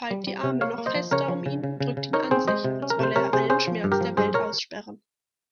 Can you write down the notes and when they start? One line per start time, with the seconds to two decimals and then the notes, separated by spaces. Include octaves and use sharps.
0.11 G3
0.27 G3
0.43 C3
0.61 A#3 C#5 F5
0.78 A#3
0.86 C5 D#5
0.95 F3
1.11 C#3 A#4 C#5
1.28 F3
1.46 C#3
1.64 C#3
1.81 C#3
1.97 C#3
2.13 D#4 A#4 C#5
2.31 C4 G#4 C5
2.48 G#3 C5 D#5
2.64 C3
2.82 C#4
2.90 A#4
2.99 C3 C5
3.16 C3 A#4 C#5
3.33 C3 G#4 C5
3.50 C#4 G#4 C5
3.67 F3
3.84 G2
3.92 G4 A#4
4.01 F3
4.17 G2 G#4 C5
4.34 A#4 C#5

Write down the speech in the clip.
Veit die Arme noch fester um ihn und drückt ihn an sich, als wolle er allen Schmerz der Welt aussperren.